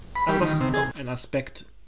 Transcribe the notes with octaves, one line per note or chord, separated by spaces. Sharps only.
B5
G3
D#3
C3
G#4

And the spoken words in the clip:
also das ist auch ein Aspekt,